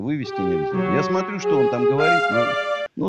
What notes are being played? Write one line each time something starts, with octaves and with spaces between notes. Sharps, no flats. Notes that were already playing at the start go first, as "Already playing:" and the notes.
G4
F#3
G#4
F5
D5